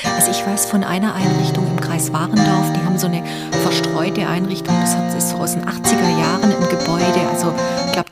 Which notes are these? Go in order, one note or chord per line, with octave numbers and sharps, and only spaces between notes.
A#2 G3 A#3 D5
C3 D#3 F#3
D#3 G3 A#3 D5
C#3 E3 G3 A#4
A#2 F3 A#3
A#2 G3 A#3 F#4
D4
C#4
C4
C4
C#4
A#2 F3 A3 C4
C4
C#4
C#4